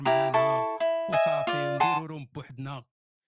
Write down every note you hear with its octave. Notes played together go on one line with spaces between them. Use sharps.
E4 G4 A#5
E4 A4 A5 C#6
E4
D#5 E5 G#5
F4 D5
F#5 G#5 A5 C6